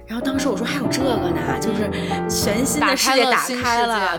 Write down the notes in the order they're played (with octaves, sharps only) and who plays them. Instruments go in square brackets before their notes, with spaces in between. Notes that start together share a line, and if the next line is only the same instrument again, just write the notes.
[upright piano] G3 C#4 D#4
F2 C4 D4
F2
D3
C3 D4 E4
F1 E4 F#4
F1 F4 G4
E2
D3 G4 A4
G3
F1
F2
F3 G4 A4
A3
C2
A#2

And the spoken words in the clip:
然后当时我说还有这个呢，就是全新的世界打开了。